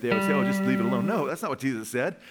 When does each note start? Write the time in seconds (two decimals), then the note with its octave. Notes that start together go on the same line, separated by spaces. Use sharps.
0.12 G3